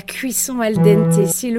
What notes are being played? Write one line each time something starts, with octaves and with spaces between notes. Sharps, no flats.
E3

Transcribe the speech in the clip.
cuisson al dente. S'il